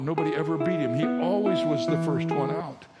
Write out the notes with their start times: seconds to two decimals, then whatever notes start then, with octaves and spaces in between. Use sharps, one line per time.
0.18 G#4
0.60 E4
1.03 B3
1.46 E4
1.88 E3
2.31 G#4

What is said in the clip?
Nobody ever beat him. He always was the first one out.